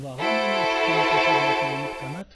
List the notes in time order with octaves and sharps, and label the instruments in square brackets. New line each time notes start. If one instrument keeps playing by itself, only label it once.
[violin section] E4 F#4 A4 C5 A5 D7